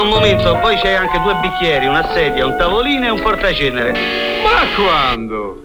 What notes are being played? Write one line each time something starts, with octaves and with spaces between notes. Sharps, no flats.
F2 A2 A3 D#5
F5 A#5 F6
A5 C6
C#6
G5
A4
A3 G#4